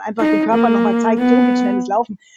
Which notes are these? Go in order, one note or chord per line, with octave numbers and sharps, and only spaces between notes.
D#4
A#3
B3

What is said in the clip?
einfach dem Körper nochmal zeigt, so geht schnelles Laufen.